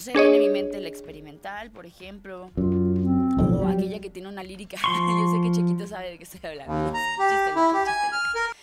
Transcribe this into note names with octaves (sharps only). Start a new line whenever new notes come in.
D4 G#4 C#5 D#5
F#2 F4
C4
D1 B1 F2
F#3 G3
F3 C6 C#6
D#2
A#5
G4
E4
G4
G#5
F6
A#4